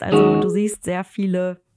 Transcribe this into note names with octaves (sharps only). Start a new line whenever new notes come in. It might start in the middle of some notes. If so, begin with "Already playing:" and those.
D#2 D#3 G#3 C#4 F#4 G#4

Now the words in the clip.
Also du siehst sehr viele